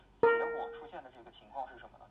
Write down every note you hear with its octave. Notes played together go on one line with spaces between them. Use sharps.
A#4